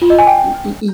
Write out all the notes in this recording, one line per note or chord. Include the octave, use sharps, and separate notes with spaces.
F4
D#5
G#5
G5